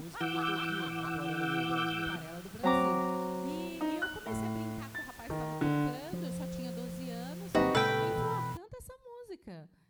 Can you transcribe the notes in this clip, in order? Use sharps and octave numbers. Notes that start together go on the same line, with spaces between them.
E3 F#5 D6 E6 G6
F#3 C4 A#5 D6
D#4
F#6
A2
A6
D#3
D3
F3
G1 F#3 A#3 C4 D#4 F#4 G4 B4
A#2 C#3 G#3 A#3 A4 B4 G5 E6
B2 E3